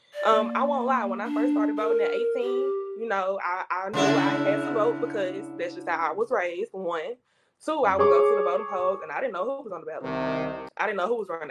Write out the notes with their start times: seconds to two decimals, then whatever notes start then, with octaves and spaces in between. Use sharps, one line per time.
0.14 D5
0.34 A#3
1.24 D4
1.78 A#4
2.41 G4
3.94 C#3 D4 E4
7.99 G#4 C#5 C#6 D6
10.02 C2 C3 D#3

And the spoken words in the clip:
um I won't lie, when I first started voting at 18, you know, I, I knew I had to vote because that's just how I was raised. One, 2 mm-hmm. I would mm-hmm. go to the voting polls and I didn't know who was on the ballot. I didn't know who was running.